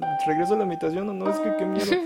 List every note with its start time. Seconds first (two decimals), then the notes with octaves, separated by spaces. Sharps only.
0.02 G5
1.25 D#4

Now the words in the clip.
regreso a la meditación o no, es que qué miedo.